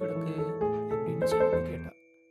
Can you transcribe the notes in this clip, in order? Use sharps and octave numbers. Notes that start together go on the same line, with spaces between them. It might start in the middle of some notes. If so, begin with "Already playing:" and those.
Already playing: G#2 A4 C#5
E3
A4
A2 G#4
A4
E3
C5
A4
C5
E2 C5